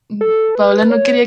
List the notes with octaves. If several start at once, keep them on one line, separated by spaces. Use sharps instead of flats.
A4
B4
C#5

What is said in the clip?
Paola no quería